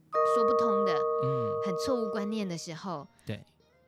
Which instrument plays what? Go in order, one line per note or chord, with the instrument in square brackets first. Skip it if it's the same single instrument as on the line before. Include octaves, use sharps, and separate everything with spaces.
[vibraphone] A#4 D#5 C#6 D#6